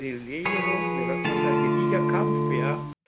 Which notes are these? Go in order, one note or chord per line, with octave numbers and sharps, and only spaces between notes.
F3 G#4 B4 C#5
D3 A3 F4 A5